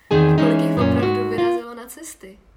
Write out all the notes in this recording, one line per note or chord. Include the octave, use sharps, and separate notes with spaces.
E2 D#3 C4 G#4 G#5
E3 G#3 C#4 D#4
F#2 A#2 C#4
G#2 F#4
F4